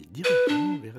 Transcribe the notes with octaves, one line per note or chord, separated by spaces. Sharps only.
B4
D4